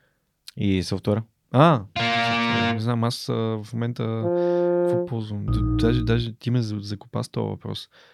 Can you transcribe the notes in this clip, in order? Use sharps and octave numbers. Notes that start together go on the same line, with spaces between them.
A#3 F4
F3
A#1 D#4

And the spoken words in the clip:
И софтуера? А, софтуера. Не знам, аз а, в момента какво ползвам? Даже, даже ти ме за- закопа с този въпрос.